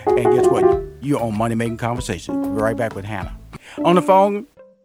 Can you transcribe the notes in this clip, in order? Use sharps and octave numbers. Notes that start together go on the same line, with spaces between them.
F#4 G#4
F#4 G#4
F#4
F4 G4
F#4
F4 G4
C#4
D4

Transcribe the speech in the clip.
and guess what? You're on money making conversation. We'll be right back with Hannah. On the phone